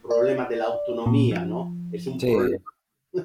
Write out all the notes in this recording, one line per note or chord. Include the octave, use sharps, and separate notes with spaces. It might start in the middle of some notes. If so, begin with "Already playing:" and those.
D5
A#2
F3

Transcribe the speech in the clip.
problema de la autonomía, ¿no? Es un problema